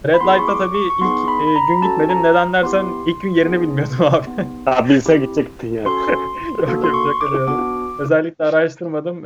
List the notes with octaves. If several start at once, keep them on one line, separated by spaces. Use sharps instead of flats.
B5
B3 E4 G#4 C6
C#6
D6
C#6
C#6
B3 D#4 G#4 C6
B5
B5
A#5
C#4 F#4 A4 A5
A#5
B3 E4 G4 C6
B3 D#4 G#4
B3 D#4 G4
C4 E4 G4
C#4 F#4 A4 C6
A#3 D4 F#4 A4
C6
C#6
D6
B3 D4 F#4 D6